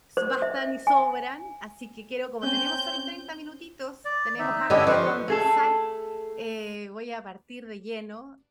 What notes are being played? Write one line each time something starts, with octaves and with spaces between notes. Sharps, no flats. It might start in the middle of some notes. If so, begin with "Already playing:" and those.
C5
E5
G#5
C4 C#4 G6
D5
D#4 E5
D3 C#4 E4 G4 A4 B4 D#5
F3 B4 C#6
A3 G#4 A4